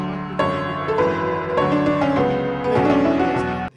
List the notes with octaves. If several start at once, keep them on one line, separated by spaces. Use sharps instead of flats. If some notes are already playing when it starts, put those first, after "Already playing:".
Already playing: D2 D3 F#3
G#1 F#2 D3 C#5
A4
G#1 F#2 E3 B4
D2 D3 F#3 C#5
D4
D4
C#4
C#2 C#3 F#3 B3
B3
E2 B2 F#3 C#4
D4
C#4
E4
F#4
E2 B2 F#3